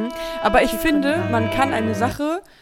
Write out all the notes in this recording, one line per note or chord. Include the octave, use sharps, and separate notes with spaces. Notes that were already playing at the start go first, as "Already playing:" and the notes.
Already playing: E4
G#2 D#4
G2 E4
D#4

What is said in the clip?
Aber ich finde, man kann eine Sache